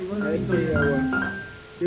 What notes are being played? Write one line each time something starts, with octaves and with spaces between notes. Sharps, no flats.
G#3
F6
C2
G3 G6
D#2 F6
G6
C4
G3 F6
G6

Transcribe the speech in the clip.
Y bueno, A ver pinto si bien. agua. Y